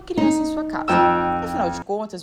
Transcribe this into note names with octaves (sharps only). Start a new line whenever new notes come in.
D#4
F2 G5 E6